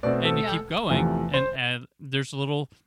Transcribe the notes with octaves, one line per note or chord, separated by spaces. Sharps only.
B2 A3 C4 D5
A4
E2 C3 F3 A3
C5